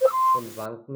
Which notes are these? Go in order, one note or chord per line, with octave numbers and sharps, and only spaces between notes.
C5
E6
C6